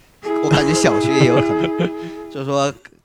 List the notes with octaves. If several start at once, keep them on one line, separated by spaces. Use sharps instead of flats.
E4 G#4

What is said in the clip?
我感觉小学也有可能，就说。